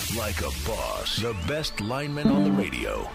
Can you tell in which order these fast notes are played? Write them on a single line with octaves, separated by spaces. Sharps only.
A3 C#4 G3 D4